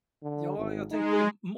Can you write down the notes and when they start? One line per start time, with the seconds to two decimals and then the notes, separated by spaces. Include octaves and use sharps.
0.23 D3
0.58 G#1
0.91 G#3 D#4